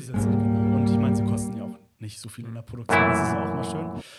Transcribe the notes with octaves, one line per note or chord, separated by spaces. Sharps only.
C#2 G#2 G3 G#3 A#3
F#2 A#2 E3 A3 E4